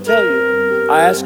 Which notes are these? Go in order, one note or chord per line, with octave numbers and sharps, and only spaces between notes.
A#4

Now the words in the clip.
tell you. I ask